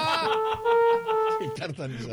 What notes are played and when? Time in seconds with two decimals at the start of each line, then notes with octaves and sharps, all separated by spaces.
0.23 A4
0.65 A#4
1.07 A4